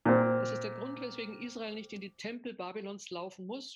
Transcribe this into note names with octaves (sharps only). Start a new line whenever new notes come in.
A#2 C4